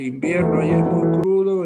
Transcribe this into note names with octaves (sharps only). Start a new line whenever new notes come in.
E1
E2 E3 A3
E1
E2 E3 A3
E1
E3 A3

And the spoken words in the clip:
invierno allá es muy crudo